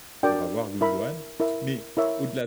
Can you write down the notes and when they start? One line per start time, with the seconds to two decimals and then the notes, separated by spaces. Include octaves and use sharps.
0.23 D4 F#4 A#4 D5 G5
0.81 E4 A#4 E5 B5
1.40 E4 A#4 E5
1.97 E4 A#4 C#5 E5